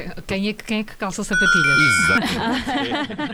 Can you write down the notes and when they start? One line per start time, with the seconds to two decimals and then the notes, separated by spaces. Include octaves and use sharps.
1.33 F#6
1.46 F6
1.64 D7
1.80 C#7